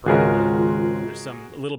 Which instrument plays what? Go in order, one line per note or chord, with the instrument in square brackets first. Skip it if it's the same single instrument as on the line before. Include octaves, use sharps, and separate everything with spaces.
[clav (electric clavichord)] G#1 C#2 [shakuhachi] F4 [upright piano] F#4 G#4 A#4